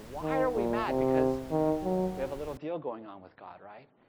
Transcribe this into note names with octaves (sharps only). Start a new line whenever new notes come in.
D#3
A#2
C3
D#3
F#3